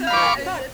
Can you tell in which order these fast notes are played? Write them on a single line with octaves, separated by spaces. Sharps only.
F5 B5 D6 C#6